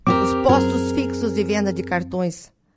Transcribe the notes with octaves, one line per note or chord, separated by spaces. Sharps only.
F2 C4 G4 A#4 D6
F#2 C4 G#4 A#4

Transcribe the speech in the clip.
os postos fixos de venda de cartões